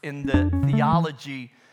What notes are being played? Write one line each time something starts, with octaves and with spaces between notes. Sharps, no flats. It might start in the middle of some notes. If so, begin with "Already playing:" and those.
C#4
F2 D4
C#4
C#3
A3
E3